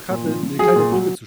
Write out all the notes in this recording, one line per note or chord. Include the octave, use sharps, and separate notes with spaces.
A#2
F3
F3
F#3 G#4
A#2
F#3